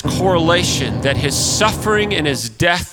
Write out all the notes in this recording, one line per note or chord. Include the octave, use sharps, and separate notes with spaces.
D#1 F2 B2 D3